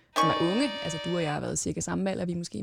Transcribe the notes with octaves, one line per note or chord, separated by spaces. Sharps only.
D#3 C#4 D#4 D5 C#6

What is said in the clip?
som er unge, altså du og jeg har været cirka samme alder, vi er måske